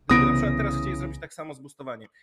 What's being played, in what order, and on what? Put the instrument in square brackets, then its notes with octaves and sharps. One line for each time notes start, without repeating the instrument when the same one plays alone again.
[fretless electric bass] C2 B3 [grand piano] C#3 E3 [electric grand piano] D#6 A#6 D7